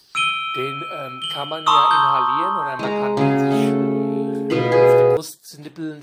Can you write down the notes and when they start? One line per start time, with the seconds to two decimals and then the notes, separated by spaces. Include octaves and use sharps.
0.15 E6 D7 D#7 G7
1.22 F#7 G7
1.66 A5 A#5 C6 C#6 D#6 E6
1.91 G6 G7
2.79 G#3 A#5
3.17 C#3 F#3 G#4
3.51 A3 A4
4.50 B2 B3 F4 B5
4.72 G#4